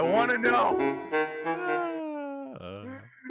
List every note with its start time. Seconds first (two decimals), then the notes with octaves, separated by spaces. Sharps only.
0.03 C3 D#4
0.12 C#3 E4
0.45 C3 F#4
0.71 F#4
0.79 C#3 E4
1.12 D#3
1.45 E3
1.68 D#3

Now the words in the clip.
want to know. Uh,